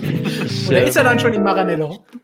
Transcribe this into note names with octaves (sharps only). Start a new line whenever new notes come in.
D#3 A3 B3
A2 C#3 G3
A2 D3 C4 A#4 D#5 A#5
D#4 F#4 A4 A#4 E5